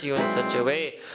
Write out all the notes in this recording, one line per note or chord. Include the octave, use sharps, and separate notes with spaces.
D#3 E3 F#3 G#3 C4 D5 B5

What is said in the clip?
to you in such a way,